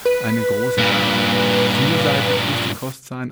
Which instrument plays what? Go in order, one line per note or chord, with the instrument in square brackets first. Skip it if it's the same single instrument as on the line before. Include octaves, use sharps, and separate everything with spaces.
[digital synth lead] B4
[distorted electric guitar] G2 A#2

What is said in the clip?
eine große Rolle spielt. Vielseitig muss die Kost sein.